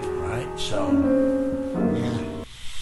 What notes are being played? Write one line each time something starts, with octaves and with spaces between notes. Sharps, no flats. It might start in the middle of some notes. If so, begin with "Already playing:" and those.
Already playing: E2 B2 F#3 G4
D4
C#4
C4
G1 F#2 D#3 G3 A#3 B3